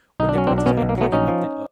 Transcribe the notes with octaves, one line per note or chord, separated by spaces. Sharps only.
B1 D#4
D4
F#3 C#4
C4 D4
B1
D4
B2 B3 C#4
A#3
B1
A#3
F#3 A3 B3
A#1 C#4 D#4
F3